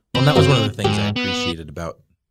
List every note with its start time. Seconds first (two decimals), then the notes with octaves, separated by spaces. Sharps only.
0.15 C4 B5
0.36 F#2 A#3
0.85 G#2 G4
1.16 B3